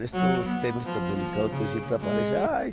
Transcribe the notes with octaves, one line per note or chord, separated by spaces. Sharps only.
F#3
B3
F3
F3
C#3
G#3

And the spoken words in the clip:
estos temas tan delicados usted siempre aparece, ay,